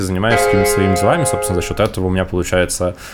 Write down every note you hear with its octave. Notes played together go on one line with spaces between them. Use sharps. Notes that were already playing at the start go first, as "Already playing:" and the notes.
G#4 C5 F5 B6 C#7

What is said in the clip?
занимаешься какими-то своими делами, собственно, за счет этого у меня получается